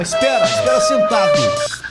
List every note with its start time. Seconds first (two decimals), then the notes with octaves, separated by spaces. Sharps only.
0.13 E5
0.63 D#5
1.11 D5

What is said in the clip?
Espera, espera sentado.